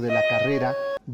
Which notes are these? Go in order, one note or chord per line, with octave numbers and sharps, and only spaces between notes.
D#5
C#5